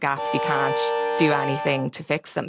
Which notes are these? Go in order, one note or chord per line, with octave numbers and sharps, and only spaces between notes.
A#4 D5 G5 A5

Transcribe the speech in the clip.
gaps, you can't do anything to fix them.